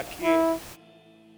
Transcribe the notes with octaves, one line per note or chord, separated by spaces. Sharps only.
E4